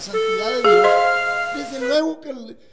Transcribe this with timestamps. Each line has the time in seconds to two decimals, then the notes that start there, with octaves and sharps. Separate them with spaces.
0.13 A4
0.65 G#4 F5
0.84 C5 D#5 C6
1.80 B4